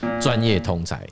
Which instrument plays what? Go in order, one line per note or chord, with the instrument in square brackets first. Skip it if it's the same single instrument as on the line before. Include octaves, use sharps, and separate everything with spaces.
[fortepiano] A#2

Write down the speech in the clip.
专业通才。